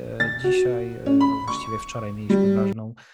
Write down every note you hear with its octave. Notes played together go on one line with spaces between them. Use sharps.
A6
F#4
C#4
B5
C#6
G3